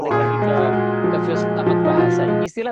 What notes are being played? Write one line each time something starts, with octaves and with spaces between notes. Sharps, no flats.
A#2 G#4
G#3
F#4
G#3
F3
G#3
F3
D#4
B2 F4
G#3